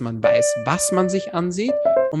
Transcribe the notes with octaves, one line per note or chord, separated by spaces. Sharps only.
D5
D5
E5
C5